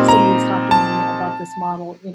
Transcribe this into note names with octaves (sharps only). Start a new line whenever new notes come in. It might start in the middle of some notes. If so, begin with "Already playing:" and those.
Already playing: A#2 G3 C4 D#4
A#5
A5